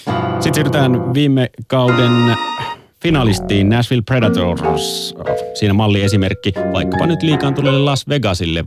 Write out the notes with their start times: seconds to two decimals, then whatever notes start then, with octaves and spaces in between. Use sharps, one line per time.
0.07 E2 G2 B2 E3 F3
1.88 G#3 C4 D4 F4 A#5 D#6
3.09 F1 F#3
4.21 F3 A#3 C4 A#4
4.63 G4 A4 F5 F#5 G#5
5.26 A4 B4 D#5 F5
6.06 B4
6.56 F#2 G3 F4 F#4 D#5
6.93 G#5 G#6 A6
7.31 C#2 F3 F#4 E5 F#5
7.65 C5 C6 C#7